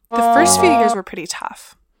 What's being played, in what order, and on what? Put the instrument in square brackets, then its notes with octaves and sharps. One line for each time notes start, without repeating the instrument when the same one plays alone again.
[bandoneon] A#3
F#2
A#3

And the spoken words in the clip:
The first few years were pretty tough.